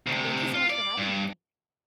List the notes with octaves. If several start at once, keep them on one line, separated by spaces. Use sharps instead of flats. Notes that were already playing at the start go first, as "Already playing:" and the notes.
D2 C3
F4
D5
G2